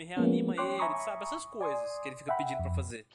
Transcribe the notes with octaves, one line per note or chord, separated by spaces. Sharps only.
F3 G#3 A#3 B3 C#4
C#5 G5 C6 D6 F#6
E5 G#5 A#5 B5 C#6 D#6
D5 G#5 C6 D#6
E5 F#5 G5 B5
F2